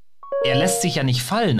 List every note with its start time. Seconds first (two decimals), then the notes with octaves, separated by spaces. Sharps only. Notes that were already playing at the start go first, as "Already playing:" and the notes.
0.23 C#6
0.32 C#5
0.41 A#4
0.51 F5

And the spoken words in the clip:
er lässt sich ja nicht fallen.